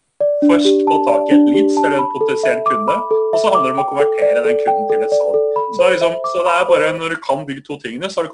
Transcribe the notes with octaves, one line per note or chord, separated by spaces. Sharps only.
D5
D4
G4
A5
D5
D4
G4
A5
B5
A4
E5
D6
B5
A4
E5
D6
G5
A4
D5
A4
G5
A4
D5
A4
B5
C5
E5
D6
B5
C5